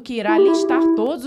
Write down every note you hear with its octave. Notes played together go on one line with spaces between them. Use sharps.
E4
G4
E4
E4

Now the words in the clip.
que irá listar todos